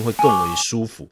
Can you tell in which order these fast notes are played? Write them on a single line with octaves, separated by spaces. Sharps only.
G#5 C#6 D6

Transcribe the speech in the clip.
会更为舒服。